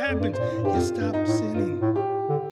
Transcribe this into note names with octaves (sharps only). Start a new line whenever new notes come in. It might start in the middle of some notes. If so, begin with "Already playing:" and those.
Already playing: D5
F2
G2
C5
A#2
A2
G2 G4
F2 F4
G2
D#4
A2
G2 F4
A2
G4
D3